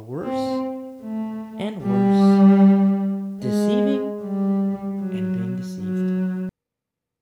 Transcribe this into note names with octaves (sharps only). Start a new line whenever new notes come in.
C4
A3
G3
G#3
G3
F#3
F#3